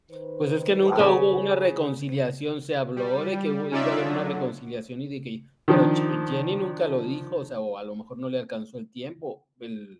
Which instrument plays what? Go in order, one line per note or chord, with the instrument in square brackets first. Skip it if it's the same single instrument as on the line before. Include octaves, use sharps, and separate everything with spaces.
[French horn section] D#3 B4 C5
[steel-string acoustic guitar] C#3
[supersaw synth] G3
C#4 D#4 F4 D5 E5
D3 F#3
[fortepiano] D#3 F3 D4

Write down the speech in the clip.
Pues es que nunca hubo una reconciliación, se habló de que iba a haber una reconciliación y de que, pero Jenny nunca lo dijo, o sea, o a lo mejor no le alcanzó el tiempo.